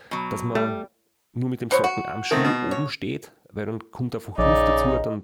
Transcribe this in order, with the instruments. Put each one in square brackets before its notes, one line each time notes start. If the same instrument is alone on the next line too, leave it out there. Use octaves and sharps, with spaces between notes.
[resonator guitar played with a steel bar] B2 F#3
[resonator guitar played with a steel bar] G3 [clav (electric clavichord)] A3
[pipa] B2 C5 C#5
F#4
[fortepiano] D#3 A3 C4
B2
[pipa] C#5
[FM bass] A#1 [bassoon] C#3 [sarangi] D#4 [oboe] D5